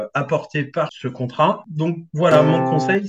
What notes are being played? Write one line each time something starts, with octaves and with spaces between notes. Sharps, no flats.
C3 A4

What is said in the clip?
apportées par ce contrat. Donc, voilà, mon conseil,